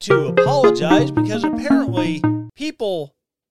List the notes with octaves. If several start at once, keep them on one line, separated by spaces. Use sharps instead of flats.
C#3 G4 A#4
F3
G#4 C5
C#3
A#3 F4 G#4
F3
D#4 G4
C#3
A#2 D#4
A#3
D#4
A#3
A#3 C#4
A#2
D#4
F3
A#2 D#4